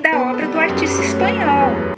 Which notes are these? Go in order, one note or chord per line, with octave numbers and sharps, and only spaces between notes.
B3 B4
A4
G3
G4
F#2
A4
A3 C#5
B4
F#3
A4
E2
B4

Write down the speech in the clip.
da obra do artista espanhol,